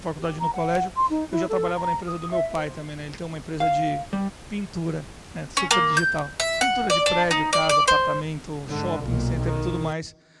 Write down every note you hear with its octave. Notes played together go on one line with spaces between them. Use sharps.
G4
A#5
F#5
C6
D#4
E4
A4
A#5
D#6
E5
C5
F5
G3
C#4
A#3
G6
E5
F#5
D5
D4
D#4
D5
D5
C5
G#2 D3
B1 A#2
D#3